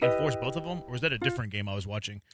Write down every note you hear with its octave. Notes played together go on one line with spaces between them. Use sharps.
E4 G4 B4 D#5
F4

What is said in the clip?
enforced both of them, or was that a different game I was watching?